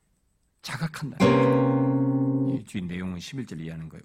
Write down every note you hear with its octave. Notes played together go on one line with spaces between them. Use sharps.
C3 A#3 C#4 B4 C5 G5